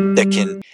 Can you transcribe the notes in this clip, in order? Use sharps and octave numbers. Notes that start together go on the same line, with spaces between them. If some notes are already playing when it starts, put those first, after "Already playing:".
Already playing: G3